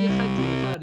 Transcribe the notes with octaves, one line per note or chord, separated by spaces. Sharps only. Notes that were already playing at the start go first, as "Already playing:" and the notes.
Already playing: G3
C2
C3